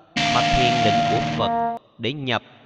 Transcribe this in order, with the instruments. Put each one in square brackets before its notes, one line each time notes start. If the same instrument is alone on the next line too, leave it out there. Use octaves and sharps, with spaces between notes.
[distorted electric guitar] D#2 D4 [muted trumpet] F5
[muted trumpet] A#3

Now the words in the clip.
mà thiền định của phật để nhập